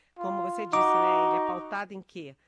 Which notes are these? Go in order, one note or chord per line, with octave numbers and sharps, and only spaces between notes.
F4
D#4 F#4 D6